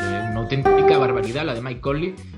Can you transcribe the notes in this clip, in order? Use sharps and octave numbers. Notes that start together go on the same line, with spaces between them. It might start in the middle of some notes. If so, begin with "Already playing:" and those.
Already playing: F4
G4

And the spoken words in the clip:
Eh, una auténtica barbaridad la de Mike Conley.